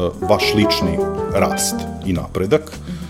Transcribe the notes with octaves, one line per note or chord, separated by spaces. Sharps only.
F#4
G#4
E4
G3
G4
A4
G3
G5
A#3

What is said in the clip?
vaš lični rast i napredak.